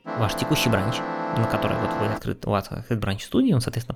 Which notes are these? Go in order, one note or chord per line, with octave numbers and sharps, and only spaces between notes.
E3 F3 A3 C4 D4 E4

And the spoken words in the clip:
ваш текущий бранч, на который вот вы открыт, у вас открыт бранч студии, он, соответственно,